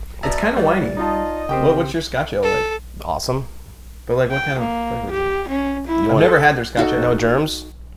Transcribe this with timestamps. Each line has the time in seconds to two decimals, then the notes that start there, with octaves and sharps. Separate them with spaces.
0.23 B2 E4 D5 E5 A5 A#5
0.57 E3 G3 F#4 D5
0.97 D#4 F4 D#5 A5
1.49 C#3 C4 G4 A#4 G5
2.43 A4
4.31 G5
4.59 A#3
5.11 G4
5.49 C#4
5.88 E4
6.19 A4
6.77 D#4 F#4 A4